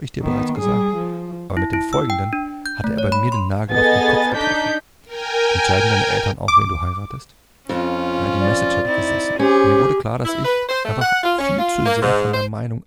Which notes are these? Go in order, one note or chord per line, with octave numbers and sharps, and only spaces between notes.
D#3 B3
G3 G#4
F3
E4
E4
E6
G5
D4
G6
A3
C#5
B5
C6
B3 G#4 A4 D#5 G#5 A6
D4 D#4 D5 G6 B6
A#4 G5 G#5
D6
F2 C#4 F4
D5
C4 D#4 E4
C#4 G4 G#4 C5
E4
B4
C5
A3
F#5
F4
C#4
F4
A#3
G#2
C5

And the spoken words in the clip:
ich dir bereits gesagt. Aber mit dem Folgenden hatte er bei mir den Nagel auf den Kopf getroffen. Entscheiden deine Eltern auch, wen du heiratest? Ja, die Message hatte gesessen. Mir wurde klar, dass ich einfach viel zu sehr von der Meinung